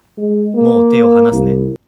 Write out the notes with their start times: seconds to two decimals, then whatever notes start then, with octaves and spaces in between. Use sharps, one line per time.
0.18 G#3
0.55 A#3
1.32 C2